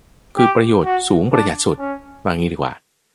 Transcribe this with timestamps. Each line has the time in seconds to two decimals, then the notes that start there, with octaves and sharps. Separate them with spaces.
0.37 G4
0.84 F#4
1.32 D4
1.79 C#4